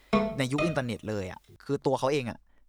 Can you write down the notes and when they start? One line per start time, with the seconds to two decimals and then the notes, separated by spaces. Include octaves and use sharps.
0.13 A3
0.59 D#5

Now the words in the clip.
ในยุคอินเทอร์เน็ตเลยอะคือตัวเขาเองอะ